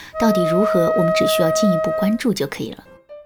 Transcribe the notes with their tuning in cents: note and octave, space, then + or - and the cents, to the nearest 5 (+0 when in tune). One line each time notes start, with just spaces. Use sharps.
D#5 +30